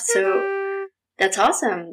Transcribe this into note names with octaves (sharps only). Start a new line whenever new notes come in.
A#4
G4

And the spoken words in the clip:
So that's awesome.